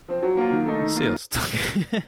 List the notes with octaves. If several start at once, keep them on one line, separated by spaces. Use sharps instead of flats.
F3 C4
F#3
A#3 F4
D#3
A3 D#4 A4
D#3
A#3 F4